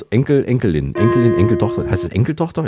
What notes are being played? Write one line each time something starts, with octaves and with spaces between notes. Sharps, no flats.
F4 D#5 C6 G#6